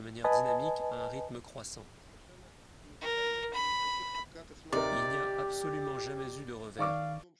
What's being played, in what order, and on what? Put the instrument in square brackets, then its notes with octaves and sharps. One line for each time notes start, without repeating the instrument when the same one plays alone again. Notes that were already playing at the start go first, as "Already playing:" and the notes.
[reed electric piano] B4 D#5 G#5 A5
[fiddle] A#4
B5
[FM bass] D1 [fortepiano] C3 D#4 A#4 [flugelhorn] G4 [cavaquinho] D5
[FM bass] D#3 [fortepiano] D5 C#6 D6 [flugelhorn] F5